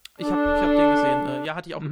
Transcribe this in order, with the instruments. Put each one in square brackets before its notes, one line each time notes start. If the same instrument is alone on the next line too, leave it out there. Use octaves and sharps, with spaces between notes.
[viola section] D4 A4